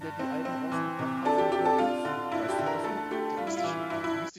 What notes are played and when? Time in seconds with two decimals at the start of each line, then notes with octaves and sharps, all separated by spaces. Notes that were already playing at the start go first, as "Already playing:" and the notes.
Already playing: G2
0.19 C4
0.45 C4
0.72 E3
0.99 C3
1.25 D4 A4
1.38 G4
1.52 D4 G4
1.65 A4
1.78 D4 F4
2.05 D3
2.32 G2 E4
2.49 G4
2.58 D3
2.66 A#4
2.84 A3 A4
3.11 A3 G4
3.37 G3 F4
3.47 E4
3.57 F4
3.64 E3
3.90 G2 E4
4.04 E4